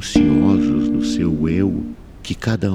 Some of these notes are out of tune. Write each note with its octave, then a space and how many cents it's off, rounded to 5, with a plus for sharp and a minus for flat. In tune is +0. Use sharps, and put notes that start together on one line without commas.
A#3 +0 D4 +0